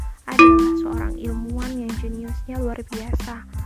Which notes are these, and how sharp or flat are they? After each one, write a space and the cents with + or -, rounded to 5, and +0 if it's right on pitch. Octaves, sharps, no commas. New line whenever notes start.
E4 +5